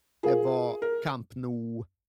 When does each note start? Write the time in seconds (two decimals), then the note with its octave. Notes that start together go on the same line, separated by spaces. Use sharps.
0.23 F4 G#4 A#4 F5
0.82 A#4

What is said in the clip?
Det var Camp Nou